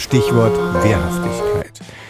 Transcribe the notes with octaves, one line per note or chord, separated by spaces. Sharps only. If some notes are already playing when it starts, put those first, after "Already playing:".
C#3
F3
C#3
F3
A#2 C5
F3
F3
A#2
G#3